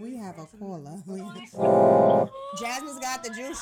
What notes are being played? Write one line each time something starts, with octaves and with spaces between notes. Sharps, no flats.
A2 C3 E3 F3 G3 G#3